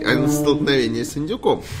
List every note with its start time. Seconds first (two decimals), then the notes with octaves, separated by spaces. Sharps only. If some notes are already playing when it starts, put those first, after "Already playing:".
Already playing: D#4
0.09 D3
0.25 D4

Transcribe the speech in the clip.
а на столкновение с индюком.